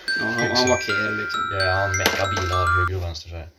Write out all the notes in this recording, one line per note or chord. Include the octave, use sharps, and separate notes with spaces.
G6
B6
D7
F6
E6
G6
C7
E6
D6
F6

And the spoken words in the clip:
Ja, han, han var care liksom. Ja, han meckade bilar höger och vänster så här.